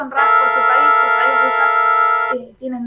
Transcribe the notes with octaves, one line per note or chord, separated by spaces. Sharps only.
A4 A#4 E5 F5